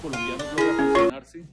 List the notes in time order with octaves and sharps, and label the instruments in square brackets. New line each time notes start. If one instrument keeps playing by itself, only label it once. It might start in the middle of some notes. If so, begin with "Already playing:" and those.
[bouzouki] F4
D4
[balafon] E4 [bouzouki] G#4 A#4
[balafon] C#4
[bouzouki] A3 A#3 [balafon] F4 C#5 C#6